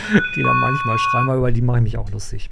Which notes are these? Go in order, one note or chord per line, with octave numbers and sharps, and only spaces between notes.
F#6
F#6
D#7
D#7
C#6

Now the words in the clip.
die da manchmal schreiben, aber die mache ich mich auch lustig.